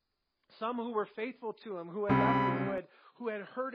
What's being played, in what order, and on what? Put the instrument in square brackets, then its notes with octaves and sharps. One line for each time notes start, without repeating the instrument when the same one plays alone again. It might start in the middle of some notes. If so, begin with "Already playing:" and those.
[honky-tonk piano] C#2 [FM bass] C3 [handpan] G3 C4 G4 [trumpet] B5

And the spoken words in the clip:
Some who were faithful to him, who had left him, who had, who had hurt